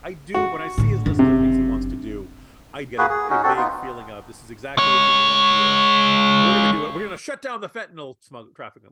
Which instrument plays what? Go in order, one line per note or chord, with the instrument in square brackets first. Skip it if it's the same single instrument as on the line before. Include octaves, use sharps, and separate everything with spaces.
[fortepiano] F#4
[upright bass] A2 D3
F#1 D4
[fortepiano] C3
[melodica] A#3 F#4 G#4 B4
G#4
C#4 D#4 F#4
C4 D4 F#4 A4
B3 D#4 F4
[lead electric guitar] G#3 C#5